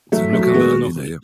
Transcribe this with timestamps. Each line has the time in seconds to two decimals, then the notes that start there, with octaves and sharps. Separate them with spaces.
0.12 F#3 A3 E5
0.33 F#3 A3
0.40 F#4
0.54 G#3 B3